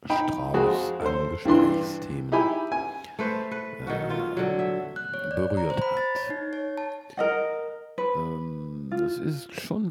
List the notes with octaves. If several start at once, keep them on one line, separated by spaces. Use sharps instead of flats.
D#4 G5 B5
F2 G#3 F#4 G#4
A4 C5
G2 E3 D4 C6
D#4 E4 G4 G#5 B5
G#5
A3 B4 C5
B4
D#3 F#4
F4
D3 F#3
E5
F#6
C#5
D5
A#5
C5
B5
A6
C#5
D#4
C#5
A5
A#4 D#5 F#5
B4
F4